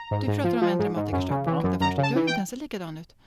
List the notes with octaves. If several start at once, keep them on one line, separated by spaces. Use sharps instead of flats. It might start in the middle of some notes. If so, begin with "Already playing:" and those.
Already playing: A#5
G#2
G#2
F3
F3
G#2
G#2
F#2
C#3
E3
F#2
F#2 A#5
C#3
A5
E3
G5